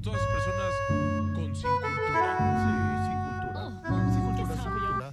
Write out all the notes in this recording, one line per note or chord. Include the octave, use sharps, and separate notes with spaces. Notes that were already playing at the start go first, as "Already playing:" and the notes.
Already playing: A1 G2
C#5
F#2 D3 A3 D4
B4
A4
A4
E4
F#4
G1 F#2 D3 A3
E4
B1 A2 F#3 C#4 F#4
G4